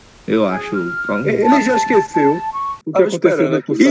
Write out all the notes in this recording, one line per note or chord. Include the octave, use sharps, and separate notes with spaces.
G#4
F6
A5
A5
C#6